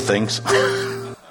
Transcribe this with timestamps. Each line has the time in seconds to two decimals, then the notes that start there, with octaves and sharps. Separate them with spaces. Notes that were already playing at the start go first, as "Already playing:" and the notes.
Already playing: A#2 G4
0.50 G4